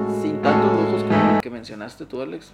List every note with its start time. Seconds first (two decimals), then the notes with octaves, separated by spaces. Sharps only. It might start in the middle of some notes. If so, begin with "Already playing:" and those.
Already playing: A2 G#3 C#4 F#4 A4
0.43 A2 G#3 C#4 F#4 A4
1.10 G#2 E3 A3 D#4 A4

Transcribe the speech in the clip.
sin tantos lujos como lo que mencionaste tú, Alex.